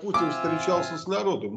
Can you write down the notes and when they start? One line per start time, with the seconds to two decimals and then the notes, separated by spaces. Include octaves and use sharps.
0.14 C4 F4 E5 G#5 D6 E6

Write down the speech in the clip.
Путин встречался с народом.